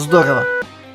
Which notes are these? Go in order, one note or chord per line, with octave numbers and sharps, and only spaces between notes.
B4